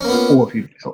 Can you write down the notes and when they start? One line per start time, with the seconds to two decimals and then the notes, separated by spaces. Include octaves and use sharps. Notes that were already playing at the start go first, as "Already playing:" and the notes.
0.01 C#4
0.04 A#3
0.08 B3
0.12 F4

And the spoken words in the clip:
or if you